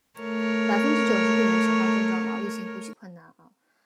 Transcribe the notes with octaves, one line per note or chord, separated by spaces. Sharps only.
A3 A#4 C#5